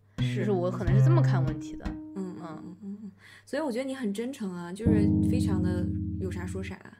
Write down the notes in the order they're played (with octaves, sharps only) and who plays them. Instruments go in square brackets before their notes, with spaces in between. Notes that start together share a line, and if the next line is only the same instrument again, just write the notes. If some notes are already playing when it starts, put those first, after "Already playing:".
[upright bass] B2
C3
D#4
D#4
[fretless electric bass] F2 G#2 D#3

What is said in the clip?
是我可能是这么看问题的，嗯嗯嗯嗯，所以我觉得你很真诚啊，就是非常的。有啥说啥。